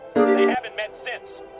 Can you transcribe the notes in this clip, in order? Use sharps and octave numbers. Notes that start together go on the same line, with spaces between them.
A#3 D4 G#4
G4
G4